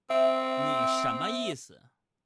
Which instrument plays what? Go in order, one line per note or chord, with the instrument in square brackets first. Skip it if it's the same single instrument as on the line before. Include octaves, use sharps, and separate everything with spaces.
[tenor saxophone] C4 [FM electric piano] E5